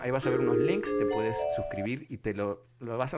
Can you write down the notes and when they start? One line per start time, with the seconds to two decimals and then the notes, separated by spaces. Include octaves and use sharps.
0.23 D#4 F4 G4 G#4 A#4
0.84 D4 G#4 C5
1.08 A4 C5 F#5 A#5
1.39 D5 E5 F#5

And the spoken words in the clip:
Ahí vas a ver unos links, te puedes suscribir y te lo, lo vas a